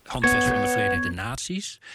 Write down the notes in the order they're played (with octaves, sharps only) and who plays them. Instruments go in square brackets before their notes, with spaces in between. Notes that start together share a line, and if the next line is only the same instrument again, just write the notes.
[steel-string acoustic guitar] B3 [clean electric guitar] C#5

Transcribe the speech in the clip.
handvest van de Verenigde Naties.